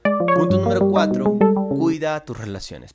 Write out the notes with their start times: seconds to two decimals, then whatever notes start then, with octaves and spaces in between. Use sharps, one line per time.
0.05 G#3 D5
0.20 F3
0.28 C#5
0.36 F3
0.50 G2
0.66 A#3
0.81 G3
0.96 D#4
1.11 B2
1.26 G#3
1.41 G3 A4
1.56 G3
1.71 C#3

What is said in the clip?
Punto número 4, cuida tus relaciones.